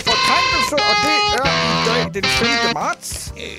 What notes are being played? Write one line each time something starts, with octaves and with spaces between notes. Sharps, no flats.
B4 C5
G#4
E2
C4 G4
A#3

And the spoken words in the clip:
for krænkelse, og det er i dag den 5. marts.